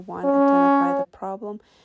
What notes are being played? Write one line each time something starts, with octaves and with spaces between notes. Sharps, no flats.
C#4